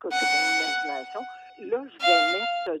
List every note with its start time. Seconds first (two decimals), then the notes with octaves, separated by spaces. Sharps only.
0.13 F#5
2.01 F5